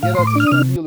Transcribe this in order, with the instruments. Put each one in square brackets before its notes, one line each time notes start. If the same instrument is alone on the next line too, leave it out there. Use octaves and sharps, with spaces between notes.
[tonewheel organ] A2 F5
A2 C6
D6
D4 F6
D#6
C3 F6